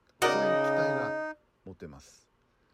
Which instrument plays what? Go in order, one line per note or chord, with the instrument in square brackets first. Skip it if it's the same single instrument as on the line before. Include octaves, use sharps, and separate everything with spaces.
[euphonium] C#3 [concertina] D#4 [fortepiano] F#4 A#4 D5 [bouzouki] D#5